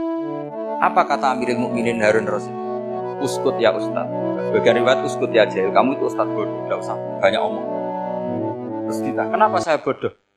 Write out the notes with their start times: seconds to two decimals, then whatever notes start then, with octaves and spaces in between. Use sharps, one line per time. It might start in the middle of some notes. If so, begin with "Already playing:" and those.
Already playing: E4
0.18 D3
0.47 A3 D4
0.54 E4
0.62 D4
0.77 A3
0.98 F#4
1.07 A3 E4
1.22 D4
1.37 B2 D4
1.52 A4
1.67 F#3 F#4
1.76 A4
1.86 F#4
1.97 B2 F#4
2.26 A3
2.57 B2
2.86 F#3 F#4
3.02 B4
3.16 B2 B4
3.31 A4
3.46 A3 F#4
3.76 B2 E4
3.90 B3
4.06 F#3 D4
4.21 E4
4.35 B2 B4
4.50 A4
4.65 A3 F#4
4.95 B2
5.25 F#3 E4
5.40 D4
5.48 E4
5.55 B2 F#4
5.64 D4
5.70 E4
5.85 A3
6.15 B2
6.45 F#3
6.74 B2
7.04 A3 D4
7.19 E4
7.34 B2 A4
7.49 E4
7.59 B3
7.64 F#3 D4
7.94 B2
8.24 A2 B3
8.39 D4
8.54 A2 B3
8.68 D4
8.83 A3 D4
8.98 F#4
9.13 A3 A4
9.29 F#4
9.43 A2